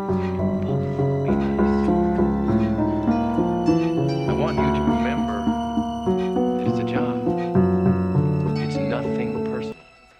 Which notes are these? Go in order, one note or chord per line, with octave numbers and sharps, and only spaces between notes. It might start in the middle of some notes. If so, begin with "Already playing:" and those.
Already playing: G3
F#2
G1
C#3
C#3
C#2
C#2
F3
C#2
A2
D#4
A#3
F3
E3
C#3
D2
D2
A#3
A#3
A#3
A#3
F#3
B3
A#2
B3
F3
F#2
F#2
D3
A3
C#4
A3
A3